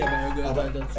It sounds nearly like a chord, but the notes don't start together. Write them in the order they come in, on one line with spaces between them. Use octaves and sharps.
G#5 G#6 A5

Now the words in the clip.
Ja, aber er gehört halt dazu.